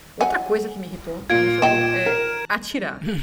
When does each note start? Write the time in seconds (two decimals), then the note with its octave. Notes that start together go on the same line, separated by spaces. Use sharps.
0.21 F#3 F#5 G#5
1.30 A#2 F4 G#6 D7
1.62 A#2 D#4 G5 E7
2.06 A#4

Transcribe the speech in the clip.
Outra coisa que me irritou no jogo é atirar.